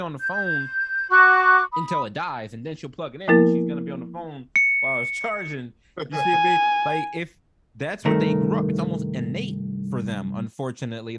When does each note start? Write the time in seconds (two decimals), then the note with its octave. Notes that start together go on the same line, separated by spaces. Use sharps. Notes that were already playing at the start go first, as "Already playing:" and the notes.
0.20 G6
1.10 F#4 C#6 D6 F#6
1.72 B5 D#6
3.28 F3 A#3 B3 E4 A#4 A6
4.56 C#7
6.17 G#5
8.05 C2 G2 D#3 A3 A#4